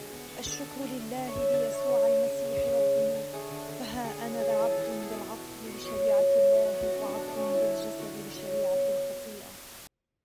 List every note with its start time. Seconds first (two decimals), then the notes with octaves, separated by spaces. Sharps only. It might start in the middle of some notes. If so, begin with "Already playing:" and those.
Already playing: B2 D3 G#3
0.10 B3
0.28 B3
0.46 D3 A4
0.64 D3
0.82 D3
1.00 A3
1.18 D3
1.27 C#5
1.35 D3 E5
1.54 D3 D5
1.71 A3 C#5
1.90 D3
2.08 A3
2.25 C#3
2.44 C#3
2.62 C#3 B4
2.80 G#3
2.97 D3
3.15 D3
3.33 A3 G#4
3.51 D3
3.69 D3
3.87 D3
4.05 D3 G#4
4.23 F#3
4.40 G#3 G#4
4.51 A4
4.59 E3 G#4
4.71 A4
4.77 E3 G#4
4.91 B3 A4
5.02 G#4
5.12 B2 A4
5.30 B2
5.48 B2
5.66 B2
5.84 F#3 C#5
6.02 B2
6.20 F#3
6.38 A3
6.55 F#3
6.65 B4
6.74 B3
6.82 F#4
6.91 F#3 C#4
7.04 D4
7.09 B2
7.15 D4
7.28 A3 D4
7.37 C#4
7.45 A3 D4
7.54 E4
7.64 D3
7.82 A3
7.99 D3 F#4
8.17 D3
8.35 F#3
8.53 F#3
8.71 B3